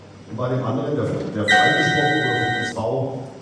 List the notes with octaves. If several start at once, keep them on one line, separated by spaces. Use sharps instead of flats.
F#5 G6 A#6 B6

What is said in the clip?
Und bei dem anderen, der, der freigesprochen oder vom SV